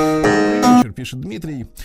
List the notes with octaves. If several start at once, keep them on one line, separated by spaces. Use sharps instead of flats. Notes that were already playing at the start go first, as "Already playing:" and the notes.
Already playing: D#3
G#2
B3